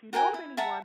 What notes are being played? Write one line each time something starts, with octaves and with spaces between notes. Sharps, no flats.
F#4 A#4 G5 G#5
E4
E5 F#5 A5 A#5